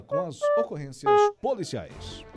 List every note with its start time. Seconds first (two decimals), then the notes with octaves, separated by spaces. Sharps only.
0.11 C#5
0.42 D5
1.06 G#4